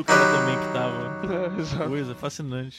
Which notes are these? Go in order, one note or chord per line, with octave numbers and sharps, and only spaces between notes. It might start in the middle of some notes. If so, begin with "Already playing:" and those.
D#3 F#3 G4 B4